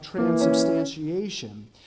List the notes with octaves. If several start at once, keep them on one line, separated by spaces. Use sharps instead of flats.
E3 A#3
C#4